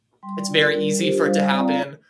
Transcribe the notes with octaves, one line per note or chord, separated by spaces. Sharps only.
G3 G5 C6
D5 G5
D4 F4
A#4
G3 A#4
D4 F4 G4 C5
G3 C5 F5
D5 G5
C4 F4
F5 A#5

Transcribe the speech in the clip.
it's very easy for it to happen.